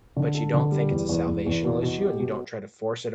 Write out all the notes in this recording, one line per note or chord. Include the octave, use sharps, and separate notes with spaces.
D3
A4
D3
G3
E2
E2
E2
E2
B2
B2
G4
B2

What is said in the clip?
but you don't think it's a salvational issue and you don't try to force it